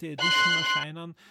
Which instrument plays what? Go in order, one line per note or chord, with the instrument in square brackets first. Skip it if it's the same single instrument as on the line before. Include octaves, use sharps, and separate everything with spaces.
[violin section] C6 F#6